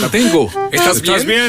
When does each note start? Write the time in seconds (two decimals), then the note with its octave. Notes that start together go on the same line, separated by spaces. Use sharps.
0.24 E4
0.55 G4
0.77 F4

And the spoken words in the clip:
La tengo. ¿Estás, ¿Estás bien?